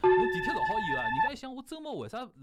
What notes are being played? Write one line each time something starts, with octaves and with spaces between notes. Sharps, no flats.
F#4 A5